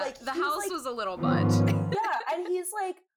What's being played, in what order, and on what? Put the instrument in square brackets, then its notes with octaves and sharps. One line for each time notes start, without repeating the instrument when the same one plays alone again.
[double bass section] G#2 D#3 F3 F#3 B3 C#4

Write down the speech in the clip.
Like the house like, was a little much. yeah, and he's like